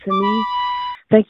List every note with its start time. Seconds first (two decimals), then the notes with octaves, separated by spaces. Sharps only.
0.10 D6
0.22 B5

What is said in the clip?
to me. Thank